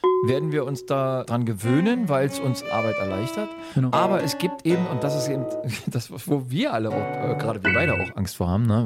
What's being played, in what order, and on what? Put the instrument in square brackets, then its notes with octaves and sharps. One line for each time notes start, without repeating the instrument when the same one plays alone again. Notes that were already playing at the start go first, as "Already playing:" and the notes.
[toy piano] F#4
[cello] C4
F#3
C#4
D5
E4
[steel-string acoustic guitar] C3 F3 A#3 C4 D#5 E5
C#4 D4
A2 D#4 E4 F#4 B4 D#5
[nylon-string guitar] B2 C#4 [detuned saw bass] D3 [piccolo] F#5
[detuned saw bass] F#2 [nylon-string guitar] F3 [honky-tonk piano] F#6 B6 C#7 [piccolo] E7